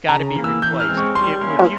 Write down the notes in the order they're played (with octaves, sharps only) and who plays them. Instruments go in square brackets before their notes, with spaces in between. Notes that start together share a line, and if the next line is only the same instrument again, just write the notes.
[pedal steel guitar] C#3 [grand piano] A#5
[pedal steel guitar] E3 A#3
[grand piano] E6
[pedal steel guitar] E3 [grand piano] G6
[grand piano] F6
[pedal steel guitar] G#3 C4
[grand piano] C#6
[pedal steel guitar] G3 [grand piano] C6
[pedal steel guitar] A#3 C#4 E4 A#4